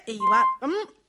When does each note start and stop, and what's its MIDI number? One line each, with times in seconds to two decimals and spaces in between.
0.22 0.52 84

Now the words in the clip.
ايوا